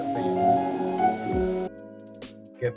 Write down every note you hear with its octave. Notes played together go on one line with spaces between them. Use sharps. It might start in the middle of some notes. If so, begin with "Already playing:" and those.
Already playing: C#3 F5
F#3 G#5
F5
C#3 F#5
G#5
F#3 G#5
G#5
A2 F#5
F#3